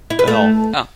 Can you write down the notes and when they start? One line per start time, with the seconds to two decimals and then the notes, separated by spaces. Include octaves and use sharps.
0.10 E4
0.19 B4
0.28 A3